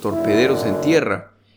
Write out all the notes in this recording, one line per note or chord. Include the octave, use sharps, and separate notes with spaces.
F#1 F#2 D3 E4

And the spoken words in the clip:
torpederos en tierra,